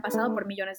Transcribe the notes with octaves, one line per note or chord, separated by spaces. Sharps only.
A3 D4 B4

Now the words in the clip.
pasado por millones